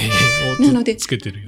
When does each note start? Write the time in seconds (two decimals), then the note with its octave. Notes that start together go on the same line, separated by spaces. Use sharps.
0.10 D5